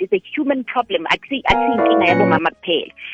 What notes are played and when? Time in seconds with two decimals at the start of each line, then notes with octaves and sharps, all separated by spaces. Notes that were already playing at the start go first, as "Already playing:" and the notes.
1.50 B3 A#4 F5 G#5 A#5
1.78 E4 F#4 A4 B4 D5 F5
2.07 A#2 F#3 C#4 B4 A#6 C#7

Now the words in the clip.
It's a human problem. Akusi- akusiyinkinga yabomama kuphela.